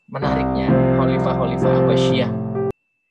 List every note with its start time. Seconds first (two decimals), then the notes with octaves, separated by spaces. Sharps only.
0.22 C2
0.68 C3 F3 C4
1.15 C2
1.62 C3 F3 C4
2.09 A2
2.55 G4